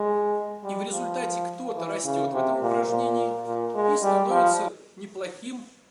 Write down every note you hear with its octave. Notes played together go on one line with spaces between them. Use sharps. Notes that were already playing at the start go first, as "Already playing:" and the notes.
Already playing: G#3
G3
F3
E3
C#3
C3
A#2
A#2
A#2
G#3
G3
F3